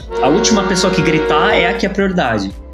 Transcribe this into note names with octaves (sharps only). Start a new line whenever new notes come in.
F#3 A#3 A#4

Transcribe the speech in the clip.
a última pessoa que gritar é a que é a prioridade.